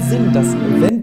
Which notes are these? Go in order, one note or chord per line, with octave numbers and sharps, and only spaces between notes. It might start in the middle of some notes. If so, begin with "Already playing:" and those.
Already playing: C3 F3 A#3 F4 E5
A#2 F3 A3 D4 F4 A4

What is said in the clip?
Sinn, dass wenn